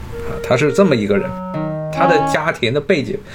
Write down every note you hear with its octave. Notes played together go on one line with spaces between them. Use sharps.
A#4
F#3
D#3
C#4 E4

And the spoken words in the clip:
啊，他是这么一个人，他的家庭的背景